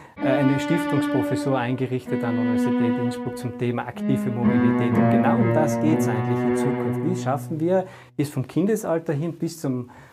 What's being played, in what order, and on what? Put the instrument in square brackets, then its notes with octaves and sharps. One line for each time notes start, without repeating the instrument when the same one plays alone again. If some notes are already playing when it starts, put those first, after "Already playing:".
[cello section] D4
B3
G#3
B2
A#2
A#2
B2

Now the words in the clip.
äh, eine Stiftungsprofessur eingerichtet an der Universität Innsbruck zum Thema aktive Mobilität. Und genau um das geht es eigentlich in Zukunft. Wie schaffen wir es vom Kindesalter hin bis zum